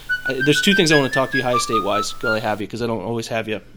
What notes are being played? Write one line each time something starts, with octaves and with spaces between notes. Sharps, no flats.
F#6
F#6
G6
F#6
G6
G#6
A6
G#6
D6
D#6
E6
F6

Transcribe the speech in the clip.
to. There's two things I want to talk to you Ohio State wise. While I have you, because I don't always have you.